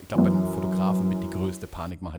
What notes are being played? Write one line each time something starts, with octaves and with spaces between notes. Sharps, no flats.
F#2 E3